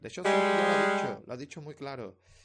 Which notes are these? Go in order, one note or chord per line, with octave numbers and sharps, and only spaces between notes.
G3 G#3